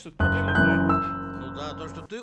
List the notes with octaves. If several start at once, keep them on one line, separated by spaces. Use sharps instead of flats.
F#1 F#6
G6
F#2 E3 F#6
E6